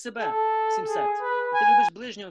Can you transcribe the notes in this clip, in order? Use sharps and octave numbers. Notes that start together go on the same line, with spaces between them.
A4
G#4
B4
G#5